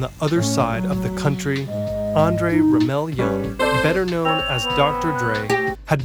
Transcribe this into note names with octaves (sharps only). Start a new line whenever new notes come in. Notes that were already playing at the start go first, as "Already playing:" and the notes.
A2 C#4
F#3
G#2 D#5
D#4
G3 C#4 B4
C4 A4 C5 D5
C4 C#5 F7
B3
F#6
G4 A#6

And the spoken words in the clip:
the other side of the country, Andre Romelle Young, better known as Dr. Dre, had